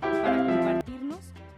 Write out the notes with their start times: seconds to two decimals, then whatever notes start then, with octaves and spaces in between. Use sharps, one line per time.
0.02 E4 G4 G5
0.25 C4 F5
0.48 F3 E5